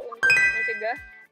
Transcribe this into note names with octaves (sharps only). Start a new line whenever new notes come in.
G6
D#7
B6